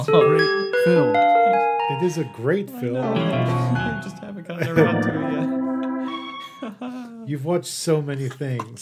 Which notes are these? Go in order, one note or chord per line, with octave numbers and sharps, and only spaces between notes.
A4
G4
G#6
B4
D4
F5
A#4
G#5
A#5
A3 C#4 G4
E3 F3 G3 C#4 E4
B2 D#4 F4 E5
A1 F3 C#6
D#2 F#3 G#5 F#6
A2 F3 A#3 B3 D#4 D5
C4 E4
C#6